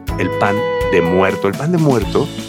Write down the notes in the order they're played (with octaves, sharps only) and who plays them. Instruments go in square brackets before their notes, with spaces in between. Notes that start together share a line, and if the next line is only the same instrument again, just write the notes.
[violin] B4